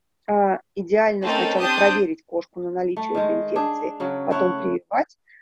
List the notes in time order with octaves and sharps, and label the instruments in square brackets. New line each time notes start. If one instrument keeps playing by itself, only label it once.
[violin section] A3 C4 C#4 D#4 A4 A#4
C4 D4 G4 A5 D#6 G6
[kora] A3
D#3 G#3
D4 G#4
C#3 F#3
A3 E4 C#5 F#5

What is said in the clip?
А, идеально сначала проверить кошку на наличие этой инфекции, потом прививать.